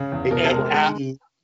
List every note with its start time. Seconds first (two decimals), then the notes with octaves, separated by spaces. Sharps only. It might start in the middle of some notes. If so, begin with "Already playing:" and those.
Already playing: C#3
0.12 E2
0.31 B2 A#4
0.45 A4
0.51 G#3 A#4
0.71 G#3